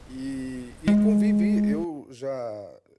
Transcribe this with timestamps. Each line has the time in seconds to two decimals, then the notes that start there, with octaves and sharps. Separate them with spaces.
0.88 G#3